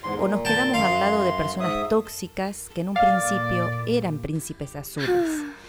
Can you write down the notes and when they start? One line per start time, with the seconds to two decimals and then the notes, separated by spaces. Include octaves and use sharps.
0.04 E2 G#2 C6
0.17 A#2
0.45 G5 A5
0.74 F#2 F5 C6
1.60 G#2 E5 D#6
2.96 A#2 D5 F5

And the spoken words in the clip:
o nos quedamos al lado de personas tóxicas que en un principio eran príncipes azules.